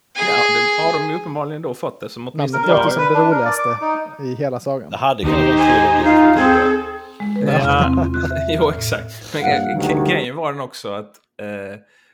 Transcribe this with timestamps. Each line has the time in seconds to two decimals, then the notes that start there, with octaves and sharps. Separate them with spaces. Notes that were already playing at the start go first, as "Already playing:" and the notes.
0.15 G#4 G#5
2.53 A#4
2.68 G3
2.81 A#4
2.98 B4
3.14 D4
3.31 A#4
3.45 D5
3.59 D6
3.81 D#4
5.23 D#2 D#4 G4 C5
5.58 G#5
6.05 D#4 F4 F5
6.36 C4 G#4 A4
7.20 G#3
7.36 B4
7.49 C3
7.63 E2
7.84 C4
8.00 F4
8.14 F#6
8.30 E5
8.45 E5
8.59 F6
8.76 A2
9.41 G2 A#2 F5 F#5
9.75 D2 G2 D3 D#3 F#3